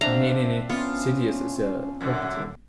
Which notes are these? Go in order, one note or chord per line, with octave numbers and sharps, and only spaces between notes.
B2 C4 D4 C5 E5 F5 A#5
B3 C#4 F4
F#2 A#2 D3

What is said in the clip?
Nee, nee, nee. Sidious ist ja Palpatine.